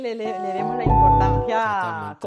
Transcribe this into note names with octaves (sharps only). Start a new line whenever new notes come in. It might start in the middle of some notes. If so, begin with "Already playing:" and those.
F#4
D#3
G#1 C#3 B4 A5
D6